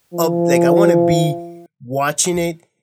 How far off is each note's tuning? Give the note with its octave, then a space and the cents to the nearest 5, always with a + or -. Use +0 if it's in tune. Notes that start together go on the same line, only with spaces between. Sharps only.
F3 -35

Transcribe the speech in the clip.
up. Like I want to be watching it